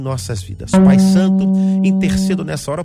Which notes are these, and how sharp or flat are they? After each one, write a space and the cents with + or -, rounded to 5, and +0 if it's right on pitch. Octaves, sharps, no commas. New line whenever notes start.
G3 -45